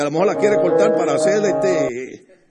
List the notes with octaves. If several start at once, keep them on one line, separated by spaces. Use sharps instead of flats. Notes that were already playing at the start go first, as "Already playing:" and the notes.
D#3
C#3
D#3
E3
D#3
D#3
C#3
D#3